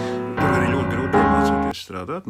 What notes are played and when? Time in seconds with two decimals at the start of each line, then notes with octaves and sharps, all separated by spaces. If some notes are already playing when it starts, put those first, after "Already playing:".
Already playing: A2 F#3 B3
0.37 G#1 F#2 D#3
1.13 D#2 D#3 G#3 C#4 G#4